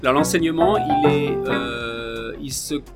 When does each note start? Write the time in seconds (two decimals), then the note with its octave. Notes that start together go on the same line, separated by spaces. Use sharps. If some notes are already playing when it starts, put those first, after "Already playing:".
0.18 B2 F#3 C#4
0.60 C#2 B2 A3 E5
0.75 F#5
0.90 G5
1.04 F#2 C#3 F#3 B3 A4
1.27 G4
1.48 C#2 C#3 G3 C#4